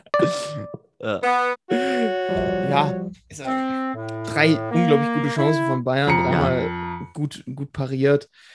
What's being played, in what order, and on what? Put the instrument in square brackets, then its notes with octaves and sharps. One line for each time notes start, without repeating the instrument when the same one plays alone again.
[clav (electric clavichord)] D5
[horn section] B3
[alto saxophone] F#4 [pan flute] C#5
[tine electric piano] F3 G3
[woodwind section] C4
A2
A#3
E4
[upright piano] F2 A#5 C#7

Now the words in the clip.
ja. Ja, also, drei unglaublich gute Chancen von Bayern, dreimal gut, gut pariert.